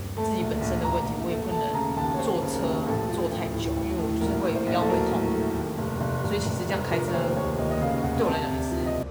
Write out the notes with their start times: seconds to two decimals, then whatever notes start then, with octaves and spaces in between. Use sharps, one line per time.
0.17 A3 A5
0.39 A#1
0.61 A#1
0.84 A#1 A#5
1.06 A#1
1.29 A3
1.51 A3 A5
1.74 C#3 A#5
1.97 D#2 A5
2.14 C#5
2.19 D#2 C5
2.42 C#3
2.53 A#4
2.63 D#2
2.87 A1 A4
3.09 F3
3.31 A1
3.54 A2
3.77 A1
3.98 A2
4.21 A#1 A#4
4.45 A2
4.56 C5
4.67 A#1
4.81 A4
4.89 F#3 A#4
5.11 A2
5.23 A#4
5.34 A3
5.56 D#2
5.78 F1
6.01 F1
6.24 F1
6.46 F1
6.69 F1
6.91 F3 A#4
7.08 C#5
7.13 D#2 C5
7.36 D#2 C#5
7.58 D#2 D#5
7.71 D#5
7.81 C#3 F5
8.03 C#3 F#5
8.26 C3 A5
8.48 C3
8.72 F3
8.86 D#5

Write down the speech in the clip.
自己本身的问题，我也不能坐车坐太久，因为我就是会我腰会痛。所以其实这样开车对我来讲也是，